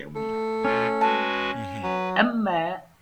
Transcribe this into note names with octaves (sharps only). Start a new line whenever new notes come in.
A3
B2 C#4 F4
G#3 F#4 B4 A5
F#3 B4